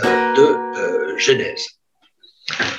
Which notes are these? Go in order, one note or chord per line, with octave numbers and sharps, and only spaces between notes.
A#3 F#4 A#4 B4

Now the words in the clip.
de euh, genèse.